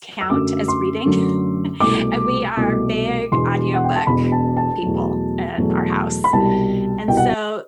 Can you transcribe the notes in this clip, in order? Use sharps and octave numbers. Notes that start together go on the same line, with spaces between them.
E6
F#2 D3 F#3 A3 D6
C6
F#2 D3 F#3 A3
C2 B2 A3 D6
C2 B2 A3
E1 E2 B2 C6
F#5
G5
A5
E1 E2 B2 B5
A5
A5
E2 B2 F#3 A3
E2 B2 F#3 A3
B5
C2 B2 G3 A5
C2 B2 G3 G5
F#5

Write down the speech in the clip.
count as reading. we are big audiobook people in our house. And so